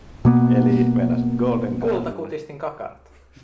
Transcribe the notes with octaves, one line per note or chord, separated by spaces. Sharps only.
B2 A#3 B3